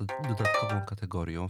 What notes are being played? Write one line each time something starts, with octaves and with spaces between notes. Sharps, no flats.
C3
C3
C3
D#5
C3 D5
G3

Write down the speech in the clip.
dodatkową kategorią